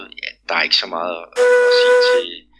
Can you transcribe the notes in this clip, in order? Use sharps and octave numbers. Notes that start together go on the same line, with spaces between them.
B4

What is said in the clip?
Ja, der er ikke så meget at, at sige til,